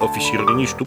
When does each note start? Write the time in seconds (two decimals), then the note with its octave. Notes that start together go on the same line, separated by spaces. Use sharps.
0.01 D2 A5
0.18 D3
0.25 B5
0.36 G3 C#6
0.48 D6
0.54 E1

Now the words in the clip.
афиширали нищо,